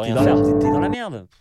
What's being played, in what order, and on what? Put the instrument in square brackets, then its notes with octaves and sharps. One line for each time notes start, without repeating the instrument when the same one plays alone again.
[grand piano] A1 G2 D3 A3
A5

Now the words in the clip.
rien dans, faire. t'es- dans la merde.